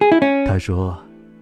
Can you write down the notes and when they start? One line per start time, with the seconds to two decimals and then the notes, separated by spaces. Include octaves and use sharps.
0.01 G#4
0.12 E4
0.22 C#4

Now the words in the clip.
她说